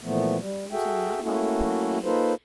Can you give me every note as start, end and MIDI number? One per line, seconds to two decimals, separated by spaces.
0.01 0.37 46
0.01 0.37 52
0.01 0.37 53
0.01 0.37 57
0.01 0.37 59
0.38 0.65 55
0.72 1.20 66
0.72 1.20 68
0.72 1.20 69
0.72 1.20 76
0.72 1.20 79
1.22 1.98 57
1.22 1.98 58
1.22 1.98 61
1.22 1.98 64
1.22 1.98 66
1.22 1.98 69
2.04 2.35 58
2.04 2.35 63
2.04 2.35 65
2.04 2.35 69
2.04 2.35 71
2.04 2.35 72